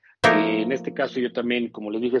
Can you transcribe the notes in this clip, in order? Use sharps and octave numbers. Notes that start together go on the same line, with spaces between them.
F3 A3 A#3 D4 D#4 A#4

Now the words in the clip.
que en este caso yo también, como les dije,